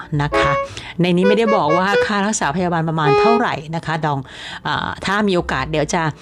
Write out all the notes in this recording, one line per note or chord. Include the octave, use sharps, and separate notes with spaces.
E4 G#4 C#5
B4
C#5
C#5
B4
G#4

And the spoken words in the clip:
นะคะในนี้ไม่ได้บอกว่าค่ารักษาพยาบาลประมาณเท่าไหร่นะคะ ดองถ้ามีโอกาสเดี๋ยวจะ